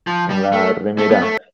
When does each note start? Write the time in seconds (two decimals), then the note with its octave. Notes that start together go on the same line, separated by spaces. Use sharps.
0.07 F3
0.30 G3
0.53 A3
0.98 A3
1.11 B3
1.22 A3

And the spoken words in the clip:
con la remera